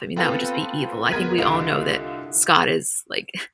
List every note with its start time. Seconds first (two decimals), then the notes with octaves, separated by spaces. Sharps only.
0.16 B3 C4 F4 A4 B4 C5
1.11 G#3 B3 A#4 G#6 B6 D#7
1.38 C2 D3 F4 D#5 D7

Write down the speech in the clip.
I mean, that would just be evil. I think we all know that Scott is like